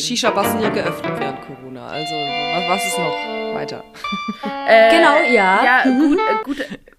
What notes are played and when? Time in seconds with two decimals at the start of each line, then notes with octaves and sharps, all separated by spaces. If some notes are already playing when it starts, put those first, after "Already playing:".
0.25 F#3 E4 A#4 B4 C#5
0.42 G2 G#3 A#3 F4 D5 A#5
0.63 C3 D#3 F#3 A3 C#4 D4
0.85 D#3 D5
1.04 E3 F#3 E4
1.17 A#3 G4
1.94 F5
2.26 B3 D6
2.92 D4 B4
3.25 A3
4.04 D6
4.43 C#4
5.14 F5
5.62 G5
6.18 A4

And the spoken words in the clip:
Shisha-Bars sind ja geöffnet während Corona. Also, wa- was ist noch weiter? Äh, Genau, ja. Ja, gut, äh, gut.